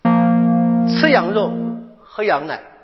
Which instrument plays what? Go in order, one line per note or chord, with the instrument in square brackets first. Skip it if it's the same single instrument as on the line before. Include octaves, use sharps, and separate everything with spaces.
[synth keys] F3 A#3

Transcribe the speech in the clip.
吃羊肉、喝羊奶、